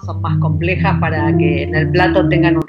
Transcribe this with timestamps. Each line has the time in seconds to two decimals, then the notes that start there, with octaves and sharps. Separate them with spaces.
0.03 G2
0.28 D#3
0.52 F2
0.76 C3 E3
1.01 G2
1.17 E4
1.25 E3
1.33 F4
1.49 F2
1.75 D3
1.98 D#2 E4
2.15 D#4
2.23 D3
2.31 E4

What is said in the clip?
Son más complejas para que en el plato tengan un